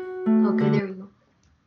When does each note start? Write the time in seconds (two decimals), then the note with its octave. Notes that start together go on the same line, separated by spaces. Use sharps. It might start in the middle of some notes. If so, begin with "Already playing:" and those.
Already playing: F#4
0.26 A3
0.60 D3